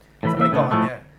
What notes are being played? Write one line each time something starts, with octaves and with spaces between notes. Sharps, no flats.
A2 E3 B5
E3 A#3 E5
A2 C#3 B3 D4
A2 F3 G#3 A3 B3